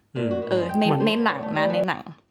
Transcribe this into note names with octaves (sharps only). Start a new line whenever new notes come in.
A#2
F#4
B3
G#3
G5
A4
C5
B3
C#5
A3
G3
E3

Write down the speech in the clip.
อืมเออในเหมือนในหนังนะ ในหนัง